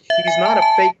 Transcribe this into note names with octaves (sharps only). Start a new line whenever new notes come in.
E5
G#5
A5
A5